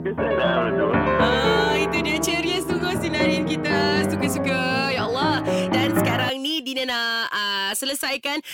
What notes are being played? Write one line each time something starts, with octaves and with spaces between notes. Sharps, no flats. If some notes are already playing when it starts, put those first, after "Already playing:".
Already playing: E2
D2 C#5
C#5
F3 D5
E5
C3
D5
D2
C5
D2 B4
A#4
F3 A4
G#4
C3 A4
G#4
D2 E4
D#4
D#3 E4
C3
E2
E1
F#3 D#4
D#3
G2
G1
A#1 C4
C#4
F3
A#2
A#1
A1 D#4
F#3
A2
A1